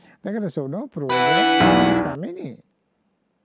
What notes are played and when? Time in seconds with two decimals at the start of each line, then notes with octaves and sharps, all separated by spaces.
1.10 E3 E4 B4 F#5 B5
1.60 B1 E2 G3